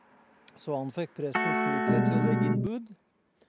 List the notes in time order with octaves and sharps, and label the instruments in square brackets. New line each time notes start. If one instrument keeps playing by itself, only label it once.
[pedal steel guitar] A3 F#4 A4
[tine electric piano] B2 G3 G#3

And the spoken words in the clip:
Så han fikk presten Snitler til å legge inn bud,